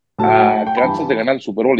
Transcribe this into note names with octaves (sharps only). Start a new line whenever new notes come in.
A2 F#3 A3 A5
G5
F#5
G5
B5
G2 E3 G3 A5